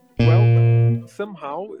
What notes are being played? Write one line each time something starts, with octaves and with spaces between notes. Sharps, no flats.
A#2